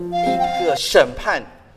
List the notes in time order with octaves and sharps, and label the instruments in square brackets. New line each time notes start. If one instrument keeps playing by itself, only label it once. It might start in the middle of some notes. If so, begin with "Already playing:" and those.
Already playing: [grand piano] F3
[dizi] F5
[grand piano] C4
[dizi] G5
F5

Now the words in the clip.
一个审判